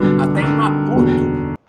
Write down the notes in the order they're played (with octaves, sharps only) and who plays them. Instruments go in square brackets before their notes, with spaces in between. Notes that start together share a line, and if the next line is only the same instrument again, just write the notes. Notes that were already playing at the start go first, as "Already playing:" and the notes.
Already playing: [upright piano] C2 B2 F#3 B3 [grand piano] D3
[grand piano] D#3
D3
[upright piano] F#1 E2 B2